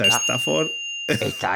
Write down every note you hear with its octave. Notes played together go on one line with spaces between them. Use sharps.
F7